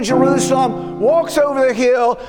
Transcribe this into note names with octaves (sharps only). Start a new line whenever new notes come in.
D3 F3 C4 F4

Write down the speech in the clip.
Jerusalem, walks over the hill,